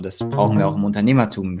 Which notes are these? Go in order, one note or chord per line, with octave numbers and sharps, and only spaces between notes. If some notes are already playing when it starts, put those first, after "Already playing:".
A#2
C#3
A2
D#3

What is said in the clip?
Das brauchen wir auch im Unternehmertum.